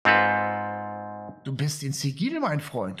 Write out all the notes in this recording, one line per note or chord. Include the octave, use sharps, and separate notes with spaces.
G#2 C4 F4 A4 B4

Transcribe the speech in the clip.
Du bist in Sigil, mein Freund.